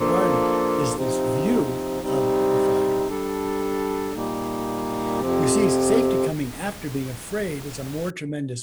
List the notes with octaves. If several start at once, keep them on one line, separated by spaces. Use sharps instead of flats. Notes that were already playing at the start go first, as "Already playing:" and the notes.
Already playing: F3 A#3 D4 F4 A4
C3 F3 C4 D#4
C3 G3 C4 D#4
G3 D4 A4
A#2 G3 A#3 D#4
F2 C3 F3 C4 G4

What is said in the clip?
garden is this view of the fire. You see, safety coming after being afraid is a more tremendous